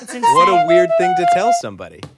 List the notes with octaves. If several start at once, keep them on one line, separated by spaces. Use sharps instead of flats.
A#5
C6
F5
E5
E5
F#5
F5
F5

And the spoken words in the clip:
what a weird thing to tell somebody.